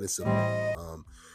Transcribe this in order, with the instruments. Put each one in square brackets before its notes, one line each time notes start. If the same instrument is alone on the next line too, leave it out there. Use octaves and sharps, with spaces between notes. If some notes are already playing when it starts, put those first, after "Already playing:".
[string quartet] A2 E3 G3 C4 D#5